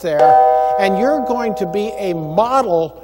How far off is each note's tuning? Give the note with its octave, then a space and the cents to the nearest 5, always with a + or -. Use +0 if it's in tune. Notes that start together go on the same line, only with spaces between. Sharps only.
B4 +0 D#5 +10 G5 -35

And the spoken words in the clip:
there and you're going to be a model